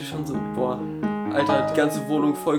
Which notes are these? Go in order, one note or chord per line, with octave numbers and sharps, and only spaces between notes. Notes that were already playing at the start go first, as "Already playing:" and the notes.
Already playing: C#3
D#2
G#3
D#2
D#3
G#3
G#2
B5
G#1 D#5 G#5
D#3
G#3
F#3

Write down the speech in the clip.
mir schon so, boah, Alter, die ganze Wohnung voll